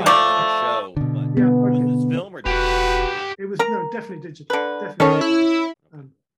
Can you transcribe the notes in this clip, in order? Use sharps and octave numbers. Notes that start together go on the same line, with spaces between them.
F3 A3 D5
B2 D3
B3
E1 F#4 G4 B4 F#5
A#4 A#5
D3 B4
D#3 C#4 A4 C#5
E4